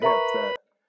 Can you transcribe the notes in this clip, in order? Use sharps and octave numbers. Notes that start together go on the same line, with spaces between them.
A#4 B4 E5 A#5 B5 C#6